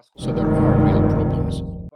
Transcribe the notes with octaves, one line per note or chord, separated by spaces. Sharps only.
F1 C#2 G2 C3 D#3